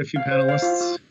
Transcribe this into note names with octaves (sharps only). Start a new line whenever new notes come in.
F5
C5
F5
F4
F4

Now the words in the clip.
a few panelists